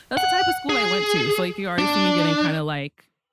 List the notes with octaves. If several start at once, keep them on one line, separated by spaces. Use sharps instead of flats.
F#5
G#4
D4